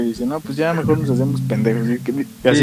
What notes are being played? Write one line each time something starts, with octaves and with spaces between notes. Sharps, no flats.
C3 F#3 A3